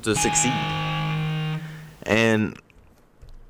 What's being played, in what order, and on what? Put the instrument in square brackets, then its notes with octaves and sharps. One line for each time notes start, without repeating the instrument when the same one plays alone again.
[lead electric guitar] D#3 G#5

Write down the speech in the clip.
to succeed. And